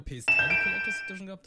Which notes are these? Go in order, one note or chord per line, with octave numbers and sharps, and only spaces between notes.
E7
G6
D7